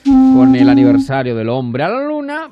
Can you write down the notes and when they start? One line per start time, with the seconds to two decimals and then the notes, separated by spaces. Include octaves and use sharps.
0.06 C#4
0.13 C4
0.58 C#4